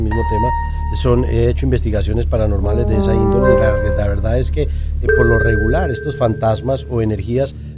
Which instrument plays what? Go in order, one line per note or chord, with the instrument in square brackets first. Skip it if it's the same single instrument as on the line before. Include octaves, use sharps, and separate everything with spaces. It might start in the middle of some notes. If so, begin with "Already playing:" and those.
[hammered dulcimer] A#5
[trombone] G#3
G3
[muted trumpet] C5
[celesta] G#4 A4 G6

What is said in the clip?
mismo tema. Son, he hecho investigaciones paranormales de esa índole y la, la verdad es que eh, por lo regular estos fantasmas o energías